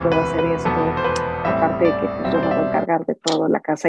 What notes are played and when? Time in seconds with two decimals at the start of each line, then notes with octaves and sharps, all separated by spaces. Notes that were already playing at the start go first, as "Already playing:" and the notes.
Already playing: E1 D2 C3 E3
0.12 B4
0.39 B4
0.65 F1 E2 B2 B3 A4
0.97 C5
1.04 B4
1.45 A1 A2 G3 C4 E5
1.85 D5
2.24 C2 B2 G3 C4 E5
2.34 C5
2.43 D5
2.51 E5